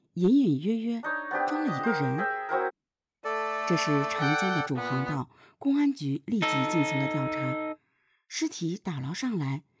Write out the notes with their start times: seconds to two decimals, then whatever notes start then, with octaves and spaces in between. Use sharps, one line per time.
1.03 D4 D#4 C#5
1.31 B3 C4 D4 G4
1.67 D#5
1.84 A#4 C5
2.18 G#4 E5 G5 E6
2.49 F#3 C4 E4 A#4
3.24 A3 A4 D5
4.20 F#5 G5
4.76 A#2 B3
6.42 D#4 A4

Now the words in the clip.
隐隐约约装了一个人。这是长江的主航道，公安局立即进行了调查。尸体打捞上来，